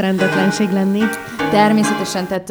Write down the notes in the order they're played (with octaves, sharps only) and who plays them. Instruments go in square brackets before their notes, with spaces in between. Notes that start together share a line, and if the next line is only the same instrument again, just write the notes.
[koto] C3 D#3 G3 G#3 G#4 B4
G#3 D4 A#4 C5
F#4 G4 A#4
D#3 B3 C#4 D#4 C#5 D5
F4 G#4 C5 D5 E5 F5